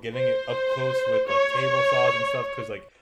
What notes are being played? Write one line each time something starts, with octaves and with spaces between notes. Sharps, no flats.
C5
C#5